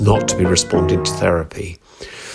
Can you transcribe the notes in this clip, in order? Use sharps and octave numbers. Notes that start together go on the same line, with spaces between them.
G2 D3 F3 A#3 C5
C5
B4
F#2 D#3 F#3